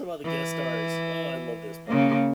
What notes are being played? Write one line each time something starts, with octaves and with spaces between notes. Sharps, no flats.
E3
C#3 A#3